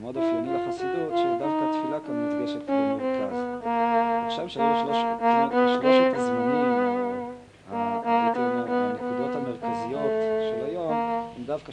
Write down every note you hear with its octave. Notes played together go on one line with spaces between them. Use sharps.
E4
F4
F#4
F4
D#4
D4
C#4
C4
B3
A#3
A#3
A#3
A#3
B3
C4
B3
A#3
A#3
B3
B3
B3
A#3
A3
A#3